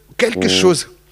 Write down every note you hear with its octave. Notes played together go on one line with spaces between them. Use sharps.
F#2